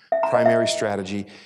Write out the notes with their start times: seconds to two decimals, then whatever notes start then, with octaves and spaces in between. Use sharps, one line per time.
0.12 E5
0.23 A#5
0.34 D#5
0.46 E5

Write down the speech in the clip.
primary strategy,